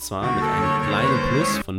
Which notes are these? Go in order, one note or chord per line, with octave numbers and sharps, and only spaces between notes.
D#2 D3 G3 A#3 F#4
A4
C#5
D#2 D3 G3 A#3 C#5
C5
C#5
B4
C5
D#3 G#3 C#4 E4 C#5